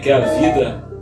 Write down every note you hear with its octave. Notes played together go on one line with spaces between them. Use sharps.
D#4 A#4 C#5 D#5
D#5
F#5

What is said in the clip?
Que a vida